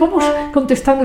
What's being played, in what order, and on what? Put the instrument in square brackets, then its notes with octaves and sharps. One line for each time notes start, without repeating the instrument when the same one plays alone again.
[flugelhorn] D4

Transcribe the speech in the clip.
vamos contestando